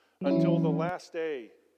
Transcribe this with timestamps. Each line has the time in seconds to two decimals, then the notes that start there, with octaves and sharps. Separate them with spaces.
0.21 F#3
0.26 C#4
0.31 E4
0.35 E3